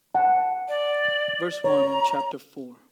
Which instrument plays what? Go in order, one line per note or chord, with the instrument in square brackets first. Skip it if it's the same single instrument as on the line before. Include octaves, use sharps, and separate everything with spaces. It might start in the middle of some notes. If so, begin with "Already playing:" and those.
[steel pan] F#5 A5
[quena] D5
[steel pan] C#5 [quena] A#5